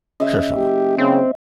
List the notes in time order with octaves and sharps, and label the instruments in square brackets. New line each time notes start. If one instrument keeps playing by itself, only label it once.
[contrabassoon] C#3 [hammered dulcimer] D#5 E5
[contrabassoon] F#1 [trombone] G4
[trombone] C#3 [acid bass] C4